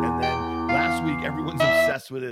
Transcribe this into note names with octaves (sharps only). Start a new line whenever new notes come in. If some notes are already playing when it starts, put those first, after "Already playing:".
Already playing: E2
G5
F5
E5